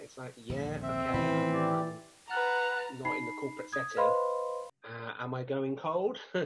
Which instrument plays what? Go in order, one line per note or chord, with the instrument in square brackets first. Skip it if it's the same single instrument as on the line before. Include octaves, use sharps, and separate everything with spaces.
[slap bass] A#1 D#2 D3
[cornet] C4 [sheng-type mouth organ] E5
[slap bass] A2 D#3 C#4 [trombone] E3 [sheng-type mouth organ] B5
[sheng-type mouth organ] G4 D5
[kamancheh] B4 F#5 [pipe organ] A5 F6 F#6 [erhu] A#5
[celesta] D#4 B5 C7
D#6 G#6
B4 C5 D#5 F5 B5 C6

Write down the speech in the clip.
It's like, yeah, okay, I'm, I'm not in the corporate setting. Uh, am I going cold?